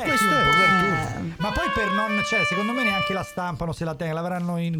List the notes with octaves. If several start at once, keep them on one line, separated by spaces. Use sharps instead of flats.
A4
B4
C5
C#5
C5
C#5
D5
D5
C#5
D5